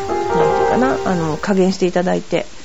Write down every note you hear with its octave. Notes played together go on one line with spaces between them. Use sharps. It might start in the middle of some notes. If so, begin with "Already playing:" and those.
Already playing: G4
F4 G#4
G4 A#4
G#4 C5
G4 A#4
G4 A#4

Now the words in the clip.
なんていうかな、あの、加減していただいて。